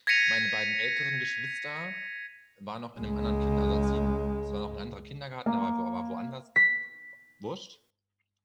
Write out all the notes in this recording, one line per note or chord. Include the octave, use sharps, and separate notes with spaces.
G#6 A#6 B6 C#7 D#7 F7
C#2 G#3
A#3
B6